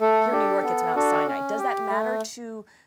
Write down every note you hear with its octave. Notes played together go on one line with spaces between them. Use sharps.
A3 A4
D4 G4
B3
D4 F#4 A4
C#4
G4
A3